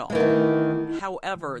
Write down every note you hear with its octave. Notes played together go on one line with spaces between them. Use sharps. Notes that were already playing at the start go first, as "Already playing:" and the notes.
D#3 E3 G#3 A3 B3